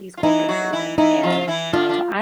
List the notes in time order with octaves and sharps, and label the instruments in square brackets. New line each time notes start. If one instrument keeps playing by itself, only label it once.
[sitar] F4
[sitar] E3 E4 [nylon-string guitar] D#4
[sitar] F#3 F#4
E3 E4
[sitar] E3 E4 [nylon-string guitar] D#4
[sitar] F3 F4
E3 E4
[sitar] D3 D4 [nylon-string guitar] F4
[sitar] D4